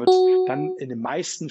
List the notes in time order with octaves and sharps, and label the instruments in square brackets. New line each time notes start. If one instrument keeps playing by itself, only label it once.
[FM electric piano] F#4